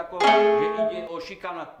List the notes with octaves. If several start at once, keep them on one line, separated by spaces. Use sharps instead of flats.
A3 C#4 G#4